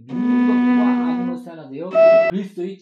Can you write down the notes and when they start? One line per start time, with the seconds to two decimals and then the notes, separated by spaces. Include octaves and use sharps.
0.14 B3
1.93 E5